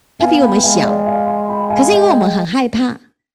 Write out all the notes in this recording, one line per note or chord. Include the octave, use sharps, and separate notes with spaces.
B3 F5 G#5
G5 B5
G#3 F5 G#5
G5
D5 F5
F5 G#5
G#5 C6
G5 B5
F5 G#5
D#5 G5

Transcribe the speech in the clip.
它比我们小，可是因为我们很害怕，